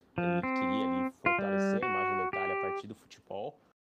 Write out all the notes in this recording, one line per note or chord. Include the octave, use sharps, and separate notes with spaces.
F3
C4
F4
G3
F#4
G4